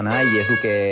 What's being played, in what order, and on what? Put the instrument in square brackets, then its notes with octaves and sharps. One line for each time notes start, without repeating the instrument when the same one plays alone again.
[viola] C#5